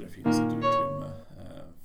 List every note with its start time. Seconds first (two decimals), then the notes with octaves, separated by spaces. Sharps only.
0.25 A#2 D#3 A#3
0.62 C#5